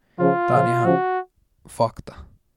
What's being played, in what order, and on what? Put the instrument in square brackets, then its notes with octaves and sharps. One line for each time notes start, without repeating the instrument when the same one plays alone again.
[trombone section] C#3 F3 [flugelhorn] F4
[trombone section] C#3 F3
[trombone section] C#3 F3 [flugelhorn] F#4